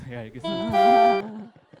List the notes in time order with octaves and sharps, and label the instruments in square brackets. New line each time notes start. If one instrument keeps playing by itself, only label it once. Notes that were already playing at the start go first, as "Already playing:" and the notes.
[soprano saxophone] E4
[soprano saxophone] G4 [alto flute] F5